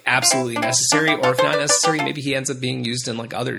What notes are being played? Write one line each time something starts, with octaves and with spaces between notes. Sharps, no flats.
F4
C4 E4
D4
C4 E4
D4 F4
E4 G4
F4 A4
A4 C5
B4 D5
B4 D5
G4 B4
F4 A4